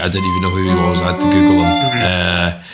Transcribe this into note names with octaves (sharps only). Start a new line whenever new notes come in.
C6
F#3
D4
F5